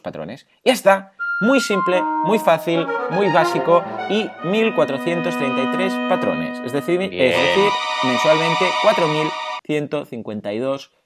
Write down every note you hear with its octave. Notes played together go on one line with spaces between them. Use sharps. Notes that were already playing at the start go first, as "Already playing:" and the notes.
F6
C6
D#4
C#4
A#4
B3
G#5
A#5
F4
C3
G3
A2
F#5
B3 D#5
D#5 F#5 A#5 B5 D6 D#6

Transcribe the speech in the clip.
patrones. Ya está. Muy simple, muy fácil, muy básico y 1433 patrones. Es decir, es decir mensualmente 4.152